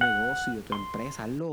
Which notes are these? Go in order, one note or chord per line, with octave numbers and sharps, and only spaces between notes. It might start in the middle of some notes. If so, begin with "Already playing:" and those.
F#5
C6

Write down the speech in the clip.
negocio, tu empresa, hazlo